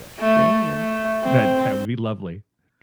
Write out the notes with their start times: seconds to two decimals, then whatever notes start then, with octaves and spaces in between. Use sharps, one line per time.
0.20 A3
0.71 A3
1.24 C4